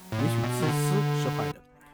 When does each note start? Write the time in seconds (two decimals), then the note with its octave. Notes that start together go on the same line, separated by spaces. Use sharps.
0.12 A2
0.19 A#2
0.43 B2
0.63 D#3
0.68 D3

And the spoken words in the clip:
也许自私是坏的，